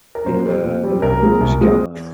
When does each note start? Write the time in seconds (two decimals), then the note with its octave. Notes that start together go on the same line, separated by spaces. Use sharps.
0.15 A#4
0.26 A#2 C5
0.46 G3 C4
0.64 A#2
0.83 G3 C4
1.02 C2 A#4
1.21 A#2 G#3 C4
1.41 C2
1.59 A#2 G#3 C4